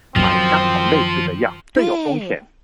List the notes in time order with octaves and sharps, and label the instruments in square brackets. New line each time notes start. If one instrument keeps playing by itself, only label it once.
[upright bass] F#2 D#3 [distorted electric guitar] F3 [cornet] C4